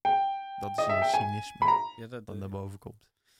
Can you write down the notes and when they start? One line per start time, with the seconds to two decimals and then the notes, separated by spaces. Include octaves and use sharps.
0.05 G5
0.78 D#5
0.89 E5
1.02 G5
1.14 G#5
1.62 B5
1.68 A#5